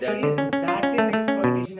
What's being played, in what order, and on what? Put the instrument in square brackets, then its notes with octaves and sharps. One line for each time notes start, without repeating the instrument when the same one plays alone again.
[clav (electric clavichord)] G#3
D3
C#4
C#4
F4
C#4
A3
A3
C#4
B2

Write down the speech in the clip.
That is, is- that is exploitation,